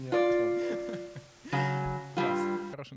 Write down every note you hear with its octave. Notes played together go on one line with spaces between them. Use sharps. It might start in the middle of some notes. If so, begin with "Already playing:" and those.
F4 D5
C#3 F#3
G2 B2 G3 F4